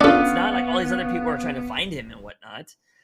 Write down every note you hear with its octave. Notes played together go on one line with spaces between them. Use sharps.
B3 C#4 D4 F4 A4